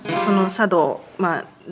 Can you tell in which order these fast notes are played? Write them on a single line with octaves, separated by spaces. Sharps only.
G#3 E3 F4 G3 F3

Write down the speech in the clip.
その茶道、まあ、